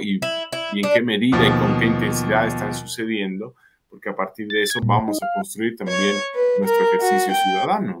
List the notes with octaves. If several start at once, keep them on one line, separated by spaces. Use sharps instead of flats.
E4
E4
D4
D#2 B2 F3
A6
G#6
A#2
D#4
F5
C#5
B4
A#4
F#4
G5